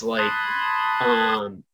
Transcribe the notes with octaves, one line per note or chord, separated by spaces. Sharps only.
A5 B5 C6 D#6 F#6 G#6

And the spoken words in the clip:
like um